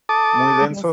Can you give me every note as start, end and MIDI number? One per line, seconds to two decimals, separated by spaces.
0.09 0.65 69
0.09 0.65 81
0.09 0.65 86
0.09 0.65 87